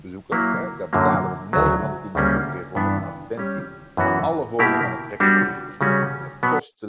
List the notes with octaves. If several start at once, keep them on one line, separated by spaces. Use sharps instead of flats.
F#3 A#3 E4
F#2 D3 F#3 A#3
D2 C#3 F#3
D2 C#3 G3 A#3 C#4
G2 E3 B3 D4
G3 C#4 G4
F#2 E3 B3 F#4
B2 A#3 E4 G4 A#4
G3 B3 D4 F#4
C#3 G3 C#4 F#4
B2 F#3 B3